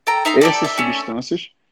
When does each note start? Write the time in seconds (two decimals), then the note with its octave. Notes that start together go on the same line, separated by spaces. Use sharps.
0.07 A4 G5 A#5
0.25 D#4 E5 A#5 C6
0.41 G4 A4 D5
0.65 E5
0.78 A3 C#4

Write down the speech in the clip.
essas substâncias